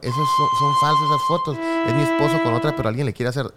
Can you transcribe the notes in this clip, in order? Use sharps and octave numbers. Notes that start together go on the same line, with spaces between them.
C6
E4